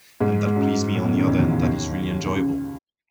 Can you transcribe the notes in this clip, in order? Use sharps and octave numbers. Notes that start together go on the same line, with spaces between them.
G#2 G#3
G#3
F#2 F#3
A2
B2
C#3
D#3
E2 E3
D#2 D#3
C#2 C#3
D#2 D#3
D#3
C#2 C#3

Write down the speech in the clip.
and that please me on the other, and that is really enjoyable.